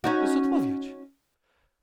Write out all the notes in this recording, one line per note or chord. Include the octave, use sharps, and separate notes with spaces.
C#4 D#4 F#4